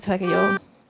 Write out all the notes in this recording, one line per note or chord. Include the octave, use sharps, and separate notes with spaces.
G4